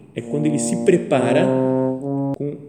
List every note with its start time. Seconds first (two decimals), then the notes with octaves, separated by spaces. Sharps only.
0.20 A#2
1.11 C3
2.01 C#3